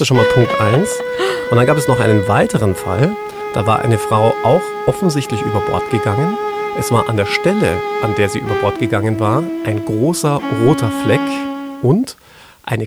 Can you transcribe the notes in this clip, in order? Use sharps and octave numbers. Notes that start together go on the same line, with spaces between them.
B4
C#5
B4
G#4
G#4
G#4
G#4
G#4
G4
E4
C#4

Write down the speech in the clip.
du schon mal Punkt eins. Und dann gab es noch einen weiteren Fall. Da war eine Frau auch offensichtlich über Bord gegangen. Es war an der Stelle, an der sie über Bord gegangen war, ein großer roter Fleck und eine